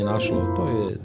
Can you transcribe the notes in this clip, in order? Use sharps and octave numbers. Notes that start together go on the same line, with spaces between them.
C5
F4
A#3
E4
A#3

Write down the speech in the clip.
našlo. To je